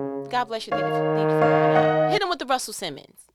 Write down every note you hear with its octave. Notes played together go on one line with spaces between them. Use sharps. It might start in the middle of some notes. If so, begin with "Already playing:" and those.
Already playing: C#3
D#3 C#5 F5
C#5 F5
D#5 F#5